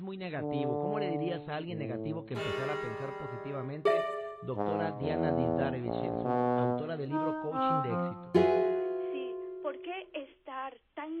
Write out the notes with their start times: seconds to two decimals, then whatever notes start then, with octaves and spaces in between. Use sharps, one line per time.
0.40 D3
1.70 A2
2.35 D#3 G3 G#3
3.85 G#4 D5 E5
4.56 G#2
5.02 E2
5.84 A#1
6.24 B2
7.08 D#4
7.49 C4
7.87 F3
8.34 F4 F#4 G#4 B4 E5